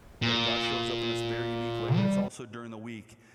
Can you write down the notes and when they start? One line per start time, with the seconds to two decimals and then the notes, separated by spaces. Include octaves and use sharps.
0.22 A#2
1.96 G3